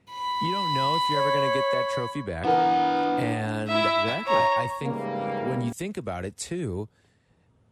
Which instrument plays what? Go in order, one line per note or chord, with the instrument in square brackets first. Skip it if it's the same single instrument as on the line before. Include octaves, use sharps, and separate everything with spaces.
[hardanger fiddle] B5
[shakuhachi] C#5
[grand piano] E3 A#4 [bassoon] B3 [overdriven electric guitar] D4 A#5
[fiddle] E4 E5
C#5 A#5
[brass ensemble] G#2 C#3 E3 G3 A3 A#3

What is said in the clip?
you don't know if you're ever going to get that trophy back, and Exactly. I, I think when you think about it too,